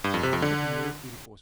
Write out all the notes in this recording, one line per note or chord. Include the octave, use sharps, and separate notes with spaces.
G2
F2
C3
F2
D3